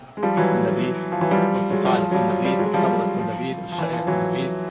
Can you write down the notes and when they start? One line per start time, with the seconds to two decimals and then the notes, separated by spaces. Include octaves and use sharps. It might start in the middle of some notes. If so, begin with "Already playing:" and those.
0.17 G#3
0.23 F3 G3
0.37 E3 F#3
1.12 F3
1.21 E3 F#3
1.31 F3 G3
1.70 F#3 G#3
1.85 F3 G3
2.00 F3
2.11 F#3
2.14 F3 G3
2.30 F3
2.45 F3 G3
2.59 F#3 G#3
2.74 F3 G3
3.19 F3
3.72 F3
3.78 E3
3.93 F3
4.07 E3 F#3